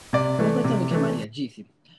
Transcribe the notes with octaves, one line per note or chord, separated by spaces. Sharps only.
C3 D5
E3 A3
C3
E3 A3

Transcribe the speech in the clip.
Completando o que a Maria disse,